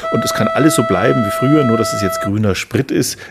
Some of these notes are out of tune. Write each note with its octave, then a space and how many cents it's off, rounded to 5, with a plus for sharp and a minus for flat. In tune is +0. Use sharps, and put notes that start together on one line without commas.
E5 -5